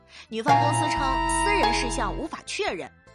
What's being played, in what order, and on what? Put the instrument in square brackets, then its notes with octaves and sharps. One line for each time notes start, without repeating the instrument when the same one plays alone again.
[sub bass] A#2 [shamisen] C#4 F5 G#5 [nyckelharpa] E4 A#5
[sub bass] F1
[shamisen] G#4